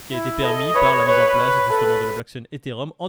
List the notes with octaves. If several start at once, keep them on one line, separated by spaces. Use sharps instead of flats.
E4
A4 D#5
B4 C#5
B4 C#5
A4 B4